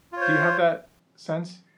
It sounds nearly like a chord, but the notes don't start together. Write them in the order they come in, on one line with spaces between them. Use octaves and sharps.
F4 C#5 C5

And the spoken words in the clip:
Do you have that sense?